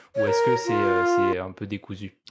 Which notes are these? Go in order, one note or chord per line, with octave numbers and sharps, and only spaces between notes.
C#5
A#4
F4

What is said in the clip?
ou est-ce que c'est euh, un peu décousu?